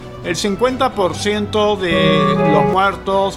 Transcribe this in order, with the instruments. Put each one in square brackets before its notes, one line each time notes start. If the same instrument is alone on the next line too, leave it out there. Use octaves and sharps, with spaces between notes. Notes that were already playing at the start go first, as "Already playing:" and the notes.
[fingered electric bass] E3 G3 [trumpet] C#5 [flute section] D6
[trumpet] G#4 [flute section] C#5 E5 G#5